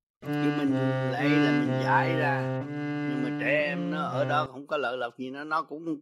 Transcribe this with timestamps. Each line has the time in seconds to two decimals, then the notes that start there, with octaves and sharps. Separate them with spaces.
0.24 D3
0.72 C3
1.21 D3
1.69 C3
2.66 D3
3.63 F3
4.11 C3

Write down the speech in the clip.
Cứ mình lấy là mình giải ra, nhưng mà trẻ em nó ở đó không có lợi lộc gì, nó nó cũng